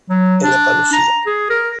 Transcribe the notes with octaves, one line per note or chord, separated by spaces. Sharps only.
F#3
D4
A#5
G#4
A#4